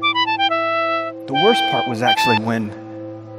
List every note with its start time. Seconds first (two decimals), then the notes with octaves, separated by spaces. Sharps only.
0.02 D6
0.14 B5
0.26 A5
0.38 G5
0.50 E5
1.33 G5
2.05 G5
2.16 A5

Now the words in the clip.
the worst part was actually when